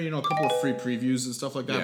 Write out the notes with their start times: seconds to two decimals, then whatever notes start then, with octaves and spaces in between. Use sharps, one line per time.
0.24 D6
0.31 G5
0.37 D#5
0.43 G#5
0.50 B4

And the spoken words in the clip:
You know, a couple of free previews and stuff like that.